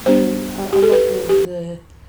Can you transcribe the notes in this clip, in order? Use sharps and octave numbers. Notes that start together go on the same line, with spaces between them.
G3 B3 D4 C5
G4
A4
B4
G4